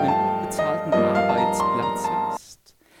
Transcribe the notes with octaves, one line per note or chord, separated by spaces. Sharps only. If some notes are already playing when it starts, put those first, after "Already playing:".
Already playing: G2 F3 A3 D#5 F5 G5
A5
D#5
G2 F3 A#3 D#5
F5
A5
A#5
C6
A#5
A5